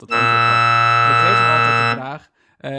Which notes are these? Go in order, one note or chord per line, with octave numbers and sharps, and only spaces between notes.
A#2 E6